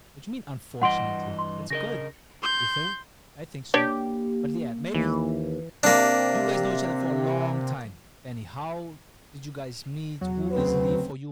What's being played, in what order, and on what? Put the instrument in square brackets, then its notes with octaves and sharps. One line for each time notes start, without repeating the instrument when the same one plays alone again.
[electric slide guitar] G2 E3 D#5 [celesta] F#5 C6 D7
[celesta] C6
[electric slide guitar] C#3 A#4 D#5 [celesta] A#6
[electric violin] C6 G6
[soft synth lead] A#3 [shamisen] D4 C#5 D5 [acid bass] G4
[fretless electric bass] D#2 [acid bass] E3
[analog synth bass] C3 [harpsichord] A#3 D4
[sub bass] E2 [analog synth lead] F#3
[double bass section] D2 C#3 C4 [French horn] B4